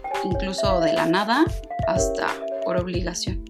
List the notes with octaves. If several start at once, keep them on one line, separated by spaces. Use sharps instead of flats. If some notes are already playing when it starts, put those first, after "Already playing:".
G5
G4 C#5 G#5
C#5
E5
F5
E5
F5
E5
C#4 G4 A#4 C#5
E5
C#5
E5